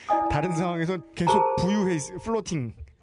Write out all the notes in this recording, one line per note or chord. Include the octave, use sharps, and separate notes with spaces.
E4 D5 D#5 G#5 D#6
G4 G#4 A#4 C5 A5 A#5